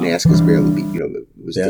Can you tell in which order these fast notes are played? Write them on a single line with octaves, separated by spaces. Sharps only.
E3 D4 G3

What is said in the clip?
Dunaskiss barely beat you know it was Yeah.